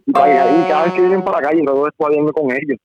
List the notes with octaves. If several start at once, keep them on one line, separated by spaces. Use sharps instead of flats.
F#3 C5 F5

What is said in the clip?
Y, cada vez que vienen para acá, yo luego estoy con ellos.